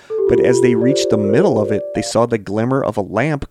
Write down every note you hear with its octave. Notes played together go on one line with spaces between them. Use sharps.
A4
G4
F4
G4
F4
D5
C5
A#4
C5
D5
F5